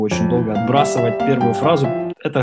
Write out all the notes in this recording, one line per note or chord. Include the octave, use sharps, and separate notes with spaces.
F2
E3
A#3 F5
G3 E5
G3 E5
A#3 F5
G2 G5
E3 F5
F3 E5